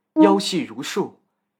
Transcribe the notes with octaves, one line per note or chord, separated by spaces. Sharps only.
D#4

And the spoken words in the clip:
腰细如束。